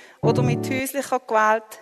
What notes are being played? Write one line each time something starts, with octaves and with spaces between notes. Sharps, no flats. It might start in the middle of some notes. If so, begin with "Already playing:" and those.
A2 D3 F#3 A3 D4 F#4
C#3
D3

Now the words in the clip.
oder mit häuslicher Gewalt